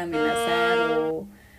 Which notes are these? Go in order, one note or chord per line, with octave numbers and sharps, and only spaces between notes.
A#3